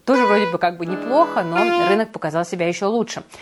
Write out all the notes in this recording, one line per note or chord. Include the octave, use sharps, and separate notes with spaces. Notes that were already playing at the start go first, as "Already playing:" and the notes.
B4
E3 G#3 D4
B4
F4